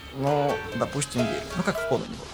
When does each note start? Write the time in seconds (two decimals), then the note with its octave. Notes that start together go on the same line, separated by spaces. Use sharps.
0.27 D3 A#4 B4
0.49 F#4 G4 A4 F#5
0.72 C5
1.18 G#4 E5 F5 G5
1.50 C#4 G4
1.75 A#4 E5